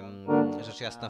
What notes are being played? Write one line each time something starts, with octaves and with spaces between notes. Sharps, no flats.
D3 A#3 D4 F#4 A#4